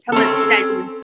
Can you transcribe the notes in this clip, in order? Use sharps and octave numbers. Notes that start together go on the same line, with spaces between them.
C4 C#4 A4